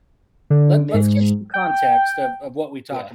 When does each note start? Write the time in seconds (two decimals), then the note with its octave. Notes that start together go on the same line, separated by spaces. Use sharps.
0.50 D3
0.94 G#2
1.54 G5